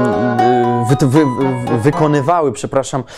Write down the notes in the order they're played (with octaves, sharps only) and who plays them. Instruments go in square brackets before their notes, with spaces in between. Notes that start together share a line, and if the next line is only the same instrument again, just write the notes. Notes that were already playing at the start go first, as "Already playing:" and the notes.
Already playing: [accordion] G#3 [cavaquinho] C#5
[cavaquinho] F#5
F#4
B5
D#6
B5
[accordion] F#3 [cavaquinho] C#5
[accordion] D#3 [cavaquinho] G#5
[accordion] F3 [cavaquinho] B5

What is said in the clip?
wy, wy, wykonywały, przepraszam,